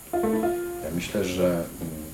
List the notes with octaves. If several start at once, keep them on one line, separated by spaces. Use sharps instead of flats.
F4
A3
E4
F4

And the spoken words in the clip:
Ja myślę, że mm,